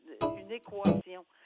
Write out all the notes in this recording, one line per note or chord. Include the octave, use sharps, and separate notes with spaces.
D4 E4 G#4
G2 A#2 C#3 E3 C#4 D4